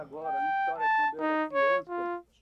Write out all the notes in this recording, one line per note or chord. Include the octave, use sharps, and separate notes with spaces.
G5
A5
D#4
C#5
F4